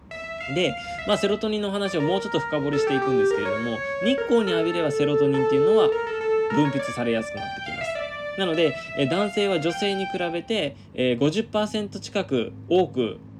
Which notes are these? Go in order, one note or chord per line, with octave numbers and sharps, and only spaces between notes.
E5
F5
E5
D5
A#4
A4
G4
G4
A#4
C#5
A#4
A4
A4
A#4
A4
A4
A#4
C#5
D5
G5
F5
E5
D5
E5
F5
G5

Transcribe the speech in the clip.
で、まあ、セロトニンの話をもうちょっと深掘りしていくんですけれども、日光に浴びればセロトニンっていうのは分泌されやすくなってきます。なので、え男性は女性に比べて、え50%近く多く